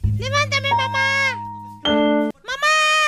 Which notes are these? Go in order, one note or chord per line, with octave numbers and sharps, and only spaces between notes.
G#2
A#5
A3 D4 G7